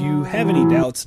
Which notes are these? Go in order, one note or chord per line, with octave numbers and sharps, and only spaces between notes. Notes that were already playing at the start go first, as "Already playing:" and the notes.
Already playing: F#3
E3
F#3
E3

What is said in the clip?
you have any doubts